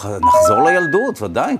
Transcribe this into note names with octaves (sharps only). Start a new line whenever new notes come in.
B5
D#5
E6
G5
G#6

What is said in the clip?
נחזור לילדות, ודאי,